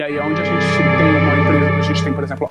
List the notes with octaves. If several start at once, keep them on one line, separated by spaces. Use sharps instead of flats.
G2 C3 E3 G#4 A4 D5